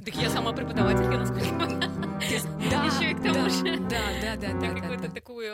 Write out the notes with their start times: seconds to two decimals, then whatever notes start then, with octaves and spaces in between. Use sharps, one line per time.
0.13 E2 C3 D#3 G3
0.75 C2 B2 G3 B3
1.36 F#2 E3 G3 C4
1.97 E2 D#3 G3
2.59 F#2 E3 A3 C4
3.21 F#2 F#3 C4
3.81 C2 B2 A3 C4
4.43 F#2 F#3 C4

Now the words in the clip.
Так я сама преподаватель, я насколько Да, Еще и к тому да, же. Да, да, да, да. Какую-то да, такую